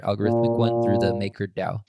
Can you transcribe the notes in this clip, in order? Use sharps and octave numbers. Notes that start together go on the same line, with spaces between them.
A#2
A#2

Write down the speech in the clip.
algorithmic one through the Maker DAO.